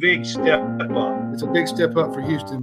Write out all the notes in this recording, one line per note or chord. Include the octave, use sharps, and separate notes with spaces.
A#2
G#3 C4
A#2
G#3 C4
A#2
G#3 C4
A#2
G#3 C4
G2